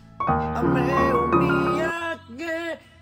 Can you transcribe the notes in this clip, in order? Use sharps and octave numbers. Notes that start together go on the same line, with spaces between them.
C#6
D#2 D#6
C#3 F3
C6
D#2 C#6
C#6
C#3 F3 D#6
F6
D#6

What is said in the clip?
雨を見上げ